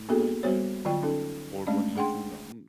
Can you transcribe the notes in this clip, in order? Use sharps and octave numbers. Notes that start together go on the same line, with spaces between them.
A#3 B3 D4 F#4 G#4 A4
G3 B3 F#4 C5 C#5
D3 F#3 F4 D5 G5
C#4 D#4 A4
G#3 A3 C#4 D4 D5 D#5
D4 G#4 F#5 G5 C6